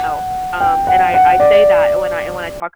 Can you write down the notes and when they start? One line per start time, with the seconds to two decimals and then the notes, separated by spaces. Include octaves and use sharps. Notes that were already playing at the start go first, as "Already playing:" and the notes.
Already playing: F#5
0.60 G5
0.87 F#5
1.14 F#5
1.40 D5